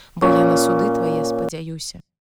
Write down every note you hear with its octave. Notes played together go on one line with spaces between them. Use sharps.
A#2 C#4